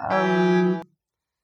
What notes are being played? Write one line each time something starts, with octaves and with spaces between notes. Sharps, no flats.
E3 G4 G#5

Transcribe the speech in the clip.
Ähm,